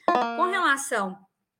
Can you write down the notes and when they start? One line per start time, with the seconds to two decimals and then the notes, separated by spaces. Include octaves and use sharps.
0.08 F4
0.15 B3
0.21 A#3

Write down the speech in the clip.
Com relação